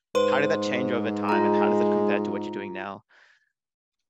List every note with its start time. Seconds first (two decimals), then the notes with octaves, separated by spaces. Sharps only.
0.15 G#2 B4 C5 C6
1.29 G#3 F4 A#5